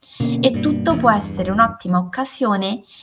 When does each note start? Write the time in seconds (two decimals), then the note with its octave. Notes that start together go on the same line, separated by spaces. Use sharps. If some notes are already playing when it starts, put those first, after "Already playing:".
0.20 B2 D3 A#3 C#4
0.54 G2 B2 G3
0.89 E1 A1 F2
1.12 E2 G2
1.37 D#1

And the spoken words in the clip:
E tutto può essere un'ottima occasione